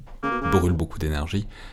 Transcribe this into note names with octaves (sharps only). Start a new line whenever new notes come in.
C#3 A#3
B2
C#3 A#3